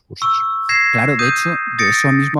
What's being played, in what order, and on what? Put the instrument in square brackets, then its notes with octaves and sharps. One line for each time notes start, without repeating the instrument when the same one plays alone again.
[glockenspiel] C#6 E6
G#6 A#6 C7 E7
D#6 G6 D#7
D#6 A6 A#6 C#7 D7